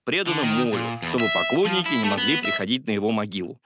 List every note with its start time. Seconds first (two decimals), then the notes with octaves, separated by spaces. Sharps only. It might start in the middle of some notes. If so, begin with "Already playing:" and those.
0.27 D3
0.43 D#3
0.73 A#2
1.02 E2
1.20 E5
1.65 F3
1.86 E4
2.04 A3
2.18 B3
2.45 E5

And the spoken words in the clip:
предано морю, чтобы поклонники не могли приходить на его могилу.